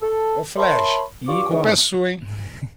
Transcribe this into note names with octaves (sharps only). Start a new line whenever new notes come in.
A4
A#4 C#5 E5 A5 B5 C6
G2 F4 G4 C#6 D6
E2 G#2 C#3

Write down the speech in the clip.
Ô, Flash, E, culpa ó, é sua, hein?